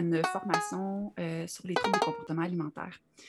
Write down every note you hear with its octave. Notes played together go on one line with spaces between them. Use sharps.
F#4
G#4
B4
A#4
G#4
A#4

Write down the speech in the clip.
une formation euh, sur les troubles des comportements alimentaires.